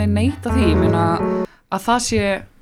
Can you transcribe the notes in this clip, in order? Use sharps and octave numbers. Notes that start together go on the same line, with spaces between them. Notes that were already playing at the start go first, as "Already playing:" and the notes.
Already playing: F#2
E2 A3
G#3
E2
F#3
G#2 G#3
F#3 A3